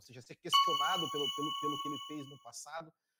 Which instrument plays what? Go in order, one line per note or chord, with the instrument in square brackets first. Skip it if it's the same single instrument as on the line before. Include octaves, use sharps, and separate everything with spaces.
[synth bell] C#6 F#7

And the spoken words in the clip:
seja, ser questionado pelo, pelo, pelo que ele fez no passado.